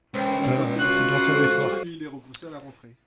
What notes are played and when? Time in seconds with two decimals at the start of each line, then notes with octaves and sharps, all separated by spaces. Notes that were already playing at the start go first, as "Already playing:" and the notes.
0.14 C#2 C4 A#4 G5
0.79 F4 F#4 F#6
1.30 F2